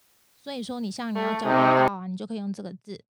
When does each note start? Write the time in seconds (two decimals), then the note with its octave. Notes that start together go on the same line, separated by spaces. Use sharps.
1.15 A3
1.45 C3 C4 D#4